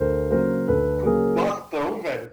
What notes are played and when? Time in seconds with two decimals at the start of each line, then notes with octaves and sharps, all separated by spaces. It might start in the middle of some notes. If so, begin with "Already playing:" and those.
Already playing: D2 A#4 C5
0.31 C#3 F#3 A#3 C#4 A#4 C5
0.68 D2 A4 B4
1.05 C#3 F#3 A#3 C#4 G#4 A#4